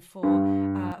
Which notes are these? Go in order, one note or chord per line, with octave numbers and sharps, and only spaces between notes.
G2